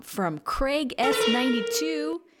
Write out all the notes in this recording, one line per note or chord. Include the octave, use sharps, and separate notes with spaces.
A4
B4
A#4